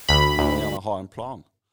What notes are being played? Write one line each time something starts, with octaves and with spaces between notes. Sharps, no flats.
D2 B5
D2